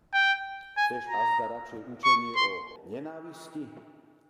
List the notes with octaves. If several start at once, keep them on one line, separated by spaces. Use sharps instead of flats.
G5
G#5
A#5
C#6
C6